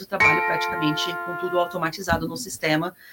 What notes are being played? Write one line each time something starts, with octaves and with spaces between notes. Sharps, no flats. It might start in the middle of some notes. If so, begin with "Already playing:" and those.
F4 A4 C6 A#6 C#7 D7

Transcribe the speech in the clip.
o trabalho praticamente com tudo automatizado no sistema